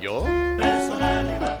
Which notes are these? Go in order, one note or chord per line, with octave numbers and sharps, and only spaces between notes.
F4
C#4
C#4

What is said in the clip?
¿Yo? Personalidad.